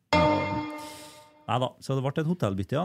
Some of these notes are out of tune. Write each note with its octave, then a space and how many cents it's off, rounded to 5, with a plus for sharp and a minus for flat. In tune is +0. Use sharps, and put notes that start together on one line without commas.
D#4 -40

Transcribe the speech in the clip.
Ja. Og, nei da, så det ble et hotellbytte, ja.